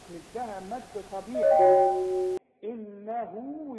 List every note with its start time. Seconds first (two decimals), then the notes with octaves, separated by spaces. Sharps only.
1.35 D#5
1.43 C#5
1.51 G5
1.59 F#4